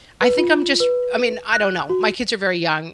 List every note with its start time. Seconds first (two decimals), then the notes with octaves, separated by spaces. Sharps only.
0.21 B4
0.38 F4
0.80 B4
1.52 F#6
1.90 F#4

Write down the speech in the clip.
I think I'm just. I mean, I don't know. My kids are very young.